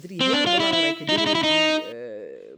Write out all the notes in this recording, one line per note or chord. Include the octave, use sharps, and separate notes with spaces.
C4
D4
F4
E4
E4
D#4
E4
D#4
E4
D#4